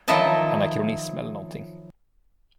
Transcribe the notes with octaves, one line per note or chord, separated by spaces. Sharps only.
D#3 F3 F#3 E4 D#5 A5